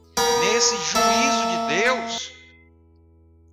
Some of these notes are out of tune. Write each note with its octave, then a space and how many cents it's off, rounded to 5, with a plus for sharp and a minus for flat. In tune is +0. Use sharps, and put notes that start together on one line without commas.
B3 -20 A#4 +25 G5 +0
A#3 -25 A4 +0 E5 +0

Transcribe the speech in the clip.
Nesse juízo de Deus,